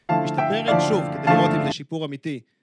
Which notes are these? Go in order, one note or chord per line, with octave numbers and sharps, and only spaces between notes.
D3 F3 A3 E4 F5 A5
E5 G5
D3 F3 A3 E4 D5 F5
D3 F3 A3 E4 F5 A5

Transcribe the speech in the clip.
משתפרת. שוב, כדי לראות אם זה שיפור אמיתי,